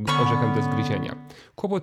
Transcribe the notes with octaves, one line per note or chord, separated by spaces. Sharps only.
D3 B3 C#4 B5 C#6